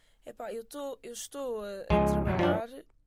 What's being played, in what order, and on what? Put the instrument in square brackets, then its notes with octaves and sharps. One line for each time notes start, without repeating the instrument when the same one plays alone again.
[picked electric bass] C#2 F3 [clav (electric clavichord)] G#3
[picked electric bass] E1 F#2 F#3
[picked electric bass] F#2 [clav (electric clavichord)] F3 D4